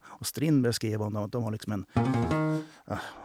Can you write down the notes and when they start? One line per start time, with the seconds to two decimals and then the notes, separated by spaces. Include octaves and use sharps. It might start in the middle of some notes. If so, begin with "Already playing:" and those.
1.97 A#2
2.05 C3
2.14 A#2
2.22 E2
2.31 D#3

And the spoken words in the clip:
Och Strindberg skrev om dem att de var liksom en... Uh,